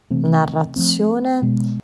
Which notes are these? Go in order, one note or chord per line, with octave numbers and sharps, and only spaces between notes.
C3 E3 A3 C4
F3 A3 C4
B2 G#3 B3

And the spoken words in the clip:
narrazione